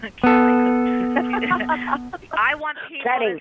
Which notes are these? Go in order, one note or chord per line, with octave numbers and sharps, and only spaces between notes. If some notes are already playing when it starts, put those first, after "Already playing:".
B3 A4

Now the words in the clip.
Kelly, because I want people Cutting.